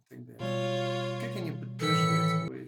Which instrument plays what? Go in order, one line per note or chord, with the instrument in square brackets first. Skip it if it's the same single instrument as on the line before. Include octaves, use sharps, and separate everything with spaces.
[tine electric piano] B2 G3 [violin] F4 C#5
[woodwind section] A2 D#3 E3 [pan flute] A4 [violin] B6 C#7